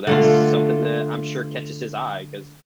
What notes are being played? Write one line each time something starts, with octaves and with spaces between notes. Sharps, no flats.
D3 A3 F4